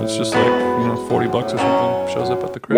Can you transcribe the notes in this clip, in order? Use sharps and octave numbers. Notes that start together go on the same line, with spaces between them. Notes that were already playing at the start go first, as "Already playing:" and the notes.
Already playing: A2
F#2 G#3 B3 F#4 B4
F2
F#2
F#2
G#2
A2
F#2 B2 F#3 C#4
F#2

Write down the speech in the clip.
It's just like you know forty bucks or something shows up at the crib.